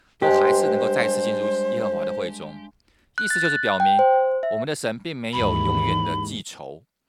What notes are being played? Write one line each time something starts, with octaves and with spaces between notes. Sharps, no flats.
G2 G#3 G4 C5
F#6
A6
F#6
G5
C5
E5
D#2 G#2 E3 B5